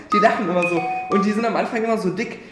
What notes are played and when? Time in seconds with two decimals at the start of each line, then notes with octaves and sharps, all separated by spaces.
0.12 D#6
0.62 D#7
0.77 F#5
1.12 D6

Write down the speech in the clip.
Die lachen immer so. Und die sind am Anfang immer so dick.